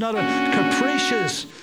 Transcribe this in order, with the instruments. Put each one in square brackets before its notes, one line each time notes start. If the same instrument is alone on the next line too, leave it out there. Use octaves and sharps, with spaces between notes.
[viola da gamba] A#3 C#4 D4 [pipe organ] F#4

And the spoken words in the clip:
not a capricious